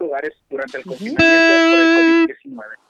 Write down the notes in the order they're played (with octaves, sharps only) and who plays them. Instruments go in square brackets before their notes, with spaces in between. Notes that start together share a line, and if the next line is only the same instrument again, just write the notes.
[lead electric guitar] E4